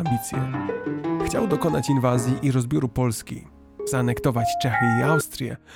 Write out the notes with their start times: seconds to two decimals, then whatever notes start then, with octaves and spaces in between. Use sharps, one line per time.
0.06 G5
0.34 C3
0.54 G2
0.69 B4
0.86 D3
1.04 E3
1.20 G4
1.35 C4
1.50 C4
1.68 G#5
1.88 A#5
2.15 A#1
3.79 G#4
4.37 F5
4.73 G5 G#5 F6 A#6 B6 C#7
5.03 G4 A4 F6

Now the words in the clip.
ambicje. Chciał dokonać inwazji i rozbioru Polski, zaanektować Czechy i Austrię